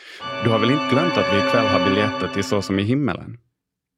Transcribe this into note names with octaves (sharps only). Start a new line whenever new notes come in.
C3 C4 C#5 A5 D6 F#6